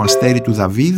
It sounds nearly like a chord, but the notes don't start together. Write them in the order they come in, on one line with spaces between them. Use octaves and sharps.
G4 E5 C5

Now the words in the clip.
αστέρι του Δαβίδ